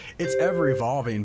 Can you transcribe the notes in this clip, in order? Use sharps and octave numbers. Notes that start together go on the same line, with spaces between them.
G4 C5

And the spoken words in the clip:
it's ever evolving.